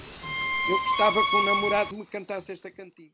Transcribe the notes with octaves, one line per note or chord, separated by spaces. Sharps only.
C6
C#6